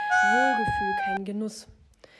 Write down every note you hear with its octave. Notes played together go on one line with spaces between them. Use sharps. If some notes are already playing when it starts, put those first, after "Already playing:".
Already playing: G#5
F#5
G5